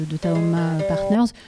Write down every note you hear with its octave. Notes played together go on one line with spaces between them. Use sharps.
G3
G#3
D#3
G3